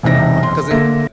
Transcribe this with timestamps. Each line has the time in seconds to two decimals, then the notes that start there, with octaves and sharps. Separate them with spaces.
0.03 E1 C3 D#4 A#6
0.43 C6
0.71 D3 A#3 A4 E5 A#6